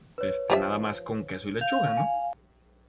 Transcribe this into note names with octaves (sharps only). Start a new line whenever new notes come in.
B4 C#5
F3 G4 E5
F5 G6
G#5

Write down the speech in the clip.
este, nada más con queso y lechuga, ¿no?